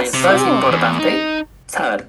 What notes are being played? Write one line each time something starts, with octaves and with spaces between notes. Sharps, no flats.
C3
E2
D#4